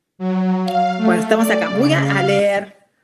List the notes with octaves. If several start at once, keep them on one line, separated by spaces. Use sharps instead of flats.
F#3
F5
A3
D5
C#3
F5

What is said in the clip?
Bueno, estamos acá. Voy a leer